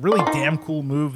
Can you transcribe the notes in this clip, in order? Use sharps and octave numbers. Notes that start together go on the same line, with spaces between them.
D5
F4
D#4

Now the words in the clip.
Really damn cool move.